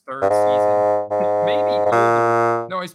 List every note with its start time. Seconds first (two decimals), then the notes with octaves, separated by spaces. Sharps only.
0.22 G2
0.30 G#2
1.11 G#2
1.86 G#2
1.92 A#2